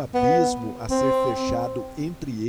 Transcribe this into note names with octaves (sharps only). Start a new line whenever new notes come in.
B3
C4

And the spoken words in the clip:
abismo a ser fechado entre